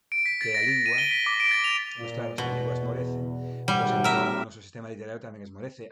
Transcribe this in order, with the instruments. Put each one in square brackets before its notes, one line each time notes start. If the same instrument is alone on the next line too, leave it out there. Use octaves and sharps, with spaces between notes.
[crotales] D7
B6
A6
A#6
A6
D#7
G7
B6
D6
D7
A6
F7
[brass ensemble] A#2
[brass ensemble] E2 [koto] B2
[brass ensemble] G#1 A2 F#5 [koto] G3
[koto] A#4 E5